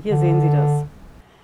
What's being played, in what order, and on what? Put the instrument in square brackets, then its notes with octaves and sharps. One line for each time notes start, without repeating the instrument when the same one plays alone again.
[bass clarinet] D3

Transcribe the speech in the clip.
Hier sehen Sie das.